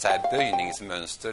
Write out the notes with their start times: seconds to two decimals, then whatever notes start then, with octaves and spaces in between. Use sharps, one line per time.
0.10 G5
0.24 F5
0.38 F5
0.53 G5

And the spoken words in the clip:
säga böjningsmönster